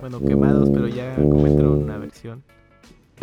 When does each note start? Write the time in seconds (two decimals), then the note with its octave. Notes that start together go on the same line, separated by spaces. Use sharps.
0.20 C#2
1.16 D2